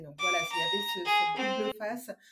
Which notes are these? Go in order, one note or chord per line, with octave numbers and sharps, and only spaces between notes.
D6
A#5
G#4
C4